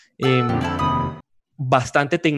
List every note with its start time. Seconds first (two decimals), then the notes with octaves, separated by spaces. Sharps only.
0.23 A4 F#5 E6
0.49 F2 D3 G4
0.61 C4 E4 A4
0.79 F1 D#2 C3 B5 D#6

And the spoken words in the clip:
em, bastante,